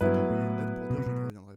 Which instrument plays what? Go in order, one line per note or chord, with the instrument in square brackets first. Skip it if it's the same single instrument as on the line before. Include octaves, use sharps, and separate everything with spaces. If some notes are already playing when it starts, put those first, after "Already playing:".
[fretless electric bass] G2 [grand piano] F#3 B3 E4 B4
[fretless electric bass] A2
B2
C3
B2